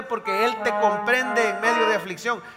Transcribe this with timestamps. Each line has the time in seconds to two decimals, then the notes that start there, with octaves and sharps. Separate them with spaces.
0.25 A4
0.57 G#3
1.20 G#3 F5
1.63 D#4 E4 B4 D5 A#5 D#6